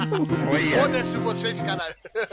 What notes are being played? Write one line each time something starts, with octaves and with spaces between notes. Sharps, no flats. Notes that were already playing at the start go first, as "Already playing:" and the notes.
Already playing: D#3
C3 D#3
D#4
C3 F3 D4
D#4
D#4
C3 F3
C3 D#3 F4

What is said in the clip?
Foda-se vocês, caralho.